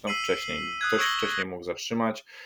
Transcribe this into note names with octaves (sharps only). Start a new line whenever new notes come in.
E6 B6 C7 D#7 F#7
D#6 F#6 G#6
C#6 E6 G#6 A#6 F#7 G7